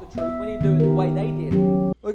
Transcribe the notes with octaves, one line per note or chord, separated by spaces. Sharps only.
B3 E5
D#3 B3
G4 A#4
F#3 C#4 G4